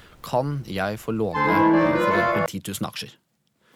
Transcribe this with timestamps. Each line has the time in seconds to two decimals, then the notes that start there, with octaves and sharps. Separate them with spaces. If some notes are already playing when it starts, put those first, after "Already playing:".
1.33 D4 A4 C5 G#5 A5 C6
1.47 E3 G#3 A3 E4
1.72 F#3 A3 D#4 C5 D5
1.93 F4 B4
2.11 D5 E5 F5 A5 C6 C#6
2.32 E3